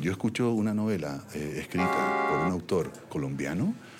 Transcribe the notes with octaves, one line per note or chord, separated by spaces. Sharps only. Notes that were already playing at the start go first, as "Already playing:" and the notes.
G#3 C#4 F#4 G4 F5